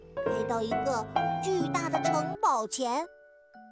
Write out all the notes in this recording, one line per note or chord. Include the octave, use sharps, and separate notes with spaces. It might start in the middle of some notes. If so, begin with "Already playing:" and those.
C#5
G#1 A#4 C5
G#1 E5 F#5
E3 F5 G5
C#3
G5
E3 E5 F#5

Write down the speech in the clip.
开到一个巨大的城堡前。